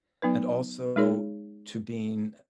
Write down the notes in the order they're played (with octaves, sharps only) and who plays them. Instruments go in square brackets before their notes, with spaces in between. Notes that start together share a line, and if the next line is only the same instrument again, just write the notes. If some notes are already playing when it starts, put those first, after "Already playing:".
[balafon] F#3 B3 D#4 B4
G#3 D#4 G#4 C#5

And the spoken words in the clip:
and also to being